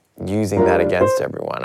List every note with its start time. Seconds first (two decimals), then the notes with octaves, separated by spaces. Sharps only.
0.57 G3 D4 F4 A#4
1.01 C5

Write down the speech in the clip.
using that against everyone.